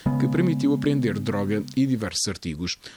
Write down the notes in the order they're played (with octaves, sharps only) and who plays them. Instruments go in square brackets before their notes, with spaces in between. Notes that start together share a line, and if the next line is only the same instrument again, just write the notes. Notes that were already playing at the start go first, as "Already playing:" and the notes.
[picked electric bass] C#3 G#3 B3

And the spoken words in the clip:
que permitiu apreender droga e diversos artigos.